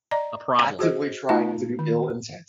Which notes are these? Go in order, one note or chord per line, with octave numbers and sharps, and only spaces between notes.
D5 D#5 A#5
F#4 G#4 C5 D#5
A3 D#4 F4 F5 A5
D#3